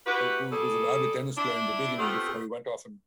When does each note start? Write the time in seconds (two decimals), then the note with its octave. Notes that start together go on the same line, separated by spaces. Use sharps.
0.06 E4 F#4 G4 B4
0.52 G3 G#4 A4
1.37 D4 E4
1.98 A3 B3 C4 F4 G4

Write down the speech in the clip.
who who was an avid tennis player in the beginning before he went off and